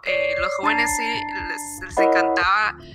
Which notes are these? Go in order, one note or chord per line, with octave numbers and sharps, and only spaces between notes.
C#5 D5 C7
D4 A5 A#5 A6 C7
E4 A#4 C#5 D#5 F#5 B5